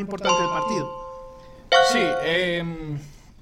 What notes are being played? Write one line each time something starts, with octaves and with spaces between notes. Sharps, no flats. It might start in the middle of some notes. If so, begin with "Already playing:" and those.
C5 A5 C6
C5 F5 F#5 C#6 F6 F#6